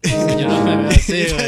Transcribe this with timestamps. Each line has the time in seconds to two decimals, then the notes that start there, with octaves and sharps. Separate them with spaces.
0.10 D3 D#3 G#3 D#4
0.43 G#2 E3 G3 G#3 A#3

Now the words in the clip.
yo no me veo así, güey.